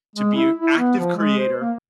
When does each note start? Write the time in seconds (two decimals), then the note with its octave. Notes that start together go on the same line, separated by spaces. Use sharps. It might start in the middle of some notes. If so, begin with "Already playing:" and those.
0.16 G#3
0.35 E4
0.59 E4
0.77 B3
0.98 F3
1.15 G#3
1.38 C5
1.61 A#3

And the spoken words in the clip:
to be an active creator